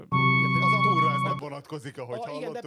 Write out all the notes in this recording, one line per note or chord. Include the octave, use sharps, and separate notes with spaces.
C3 E3 F#3 C#6